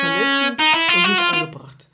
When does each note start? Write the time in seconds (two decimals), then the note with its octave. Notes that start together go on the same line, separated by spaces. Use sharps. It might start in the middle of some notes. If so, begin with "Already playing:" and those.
Already playing: C#4
0.59 D#4
0.74 E4
0.88 F4
1.04 F#4
1.18 F4
1.34 F4